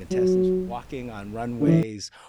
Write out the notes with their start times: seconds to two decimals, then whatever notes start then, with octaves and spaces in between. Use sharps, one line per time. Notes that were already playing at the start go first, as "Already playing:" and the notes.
0.10 F#3
1.60 D3
1.66 E3